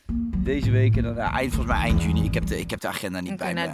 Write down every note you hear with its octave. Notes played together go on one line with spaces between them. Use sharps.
A#3
F#3
G3
A2
A#3
D2
A3
D#3
E2
G#1
G3